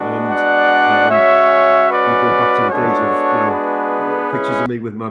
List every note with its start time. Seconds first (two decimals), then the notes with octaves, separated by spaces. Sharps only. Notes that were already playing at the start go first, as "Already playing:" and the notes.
Already playing: G#3 B3 D4 F#4
0.29 D5 F#5
1.09 G#3 C#4 F#4 C#5 E5
1.90 B4 D5
2.70 G#3 B3 D4 F#4 A4 C#5
3.50 G#4 B4
4.31 G#3 C#4 E4